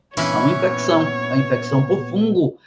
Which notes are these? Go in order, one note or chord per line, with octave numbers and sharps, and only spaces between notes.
G2 A#2 E3 B3 C#4 E4 C#5